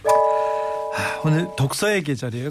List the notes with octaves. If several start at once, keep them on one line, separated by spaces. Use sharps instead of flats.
A4 D5 D#5 G#5 B5